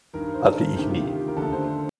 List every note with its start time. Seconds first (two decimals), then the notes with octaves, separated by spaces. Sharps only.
0.13 G2 D#3 A#4
0.34 C5
0.44 A4
0.55 A#4
0.75 D2 C3 D#3 G4
0.91 F4
1.06 G4
1.28 A#4
1.37 D2 D3 A4
1.53 C5
1.67 C5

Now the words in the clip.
hatte ich nie.